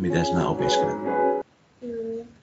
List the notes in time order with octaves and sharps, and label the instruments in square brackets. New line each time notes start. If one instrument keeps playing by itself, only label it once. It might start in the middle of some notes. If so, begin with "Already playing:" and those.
Already playing: [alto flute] F4
[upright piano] C#4 G#4
[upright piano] G#2 [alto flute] F#4
[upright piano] F#3 C#4 G#4 B4 [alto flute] F#4
[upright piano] G#2
F#3 C#4 G#4 B4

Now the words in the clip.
miten sinä opiskelet. Kyllä.